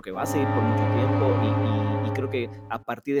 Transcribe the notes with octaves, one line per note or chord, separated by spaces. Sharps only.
G#2 C#3 C4 D4